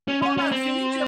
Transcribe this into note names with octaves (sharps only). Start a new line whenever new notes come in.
C#4
C#4
C#4
C4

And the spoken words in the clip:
כמו מהתפילין שגם